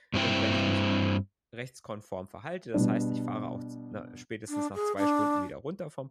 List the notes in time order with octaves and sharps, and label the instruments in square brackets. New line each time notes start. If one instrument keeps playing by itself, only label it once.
[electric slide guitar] G2 C4 E4 G5
[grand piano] B2 G3 D4
[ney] D4
G#4
D4